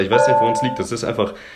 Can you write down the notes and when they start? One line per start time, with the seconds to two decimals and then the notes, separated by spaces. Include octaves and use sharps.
0.13 A5
0.15 C5
0.18 D5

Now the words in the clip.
Ich weiß nicht, woran es liegt. Das ist einfach,